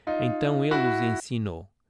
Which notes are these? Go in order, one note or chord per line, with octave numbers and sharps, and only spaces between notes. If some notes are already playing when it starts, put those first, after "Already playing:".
D#4 F4
E4 F#4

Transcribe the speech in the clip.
Então ele os ensinou.